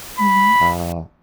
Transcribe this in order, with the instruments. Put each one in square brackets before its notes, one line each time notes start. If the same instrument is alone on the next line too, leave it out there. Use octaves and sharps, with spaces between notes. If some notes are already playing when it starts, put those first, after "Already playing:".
[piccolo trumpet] B5